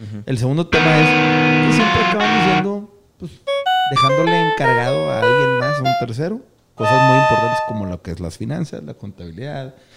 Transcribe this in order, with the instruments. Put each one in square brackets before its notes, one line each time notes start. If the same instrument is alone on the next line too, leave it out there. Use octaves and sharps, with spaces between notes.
[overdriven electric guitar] D#3 B3
F#3 F4
D#3 F#4
[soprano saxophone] C#5
F#5
D6
C5
A4
A#4
C#5
B4
D5
F5
[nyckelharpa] D#5 A5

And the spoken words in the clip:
El segundo tema es que siempre acaban diciendo, pues, dejándole encargado a alguien más, a un tercero, cosas muy importantes como lo que es las finanzas, la contabilidad,